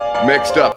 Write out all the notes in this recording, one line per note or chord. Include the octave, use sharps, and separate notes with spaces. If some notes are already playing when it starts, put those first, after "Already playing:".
Already playing: D5 F5 G#5
D5 F5
D5
C5